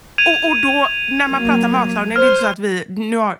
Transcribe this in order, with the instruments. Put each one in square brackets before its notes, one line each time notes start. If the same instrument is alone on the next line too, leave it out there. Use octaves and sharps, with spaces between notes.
[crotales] G#6 D#7 F7
[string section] F#3 A#3
[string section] C5 [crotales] F6